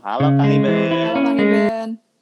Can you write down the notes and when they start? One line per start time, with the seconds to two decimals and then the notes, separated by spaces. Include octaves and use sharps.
0.20 C#3
0.44 G#3
0.68 E3
0.91 E4
1.15 C#4
1.39 G#3